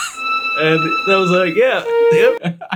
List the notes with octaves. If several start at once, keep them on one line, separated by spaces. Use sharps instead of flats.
E6
E6
A#4